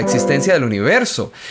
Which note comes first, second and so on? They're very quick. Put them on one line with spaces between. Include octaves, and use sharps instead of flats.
G3 B3 F4 C5